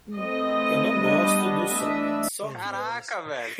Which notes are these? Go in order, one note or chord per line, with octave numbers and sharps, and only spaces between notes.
E3 A3 C4 D#5
G3 B3 D4
E3 A3 D4 E5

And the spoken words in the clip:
Hum. Eu não gosto do Sop. Só Caraca, velho.